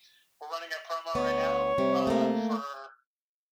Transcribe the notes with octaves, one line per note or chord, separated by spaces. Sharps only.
D2 B3 C#5
C3 G3
A3 A#3